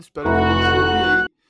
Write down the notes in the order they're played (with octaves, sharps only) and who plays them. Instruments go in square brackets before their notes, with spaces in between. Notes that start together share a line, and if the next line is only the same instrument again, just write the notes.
[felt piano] F1 E4 A#5 [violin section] F#4 [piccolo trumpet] F#6